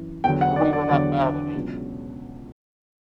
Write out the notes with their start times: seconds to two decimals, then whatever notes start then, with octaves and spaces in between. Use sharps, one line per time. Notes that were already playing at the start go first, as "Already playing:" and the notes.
Already playing: F#2 E3
0.24 E2 D3 F#3 G5
0.41 F#5
0.56 D5
0.73 D5
0.89 E2 D3 F#3 D5
1.54 C#2 B2 F#3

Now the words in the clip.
But we will not bow the knee.